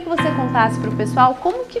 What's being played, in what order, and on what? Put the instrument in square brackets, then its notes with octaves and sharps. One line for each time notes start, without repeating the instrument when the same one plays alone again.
[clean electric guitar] B2 E3 C4 D4 C5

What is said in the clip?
que você contasse para o pessoal como que